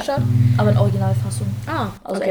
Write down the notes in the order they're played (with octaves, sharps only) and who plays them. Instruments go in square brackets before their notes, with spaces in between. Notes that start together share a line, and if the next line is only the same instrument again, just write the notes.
[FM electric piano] G#2 B2